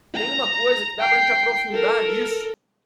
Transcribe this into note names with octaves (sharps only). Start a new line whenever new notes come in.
A#5
G5 C7
A4 A#4